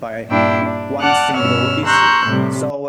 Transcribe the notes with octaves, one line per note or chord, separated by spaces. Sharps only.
G2 A#2 D4 E4 G5 E6
D4
D5 F#5 A5 D6 F6 F#6
G2 B2 C#4 C#5 E6 F6
A#5 C6 C#6 E6 F#6 G6
A2 C3 G3